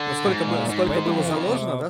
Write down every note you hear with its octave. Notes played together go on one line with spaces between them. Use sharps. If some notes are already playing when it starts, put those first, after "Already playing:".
Already playing: D3
G#2
G#2
F2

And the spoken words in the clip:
Но сколько, бы, сколько Поэтому, было заложено, да, по...